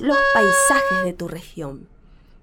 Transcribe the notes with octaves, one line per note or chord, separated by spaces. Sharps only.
C#5